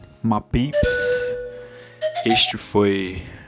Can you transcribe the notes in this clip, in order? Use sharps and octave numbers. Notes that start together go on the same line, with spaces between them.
D5
B4
D#5
F5
F#5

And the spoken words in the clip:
Mapips. Este foi